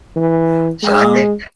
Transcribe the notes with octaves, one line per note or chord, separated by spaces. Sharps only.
E3
G#3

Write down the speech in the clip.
Shocking. Um,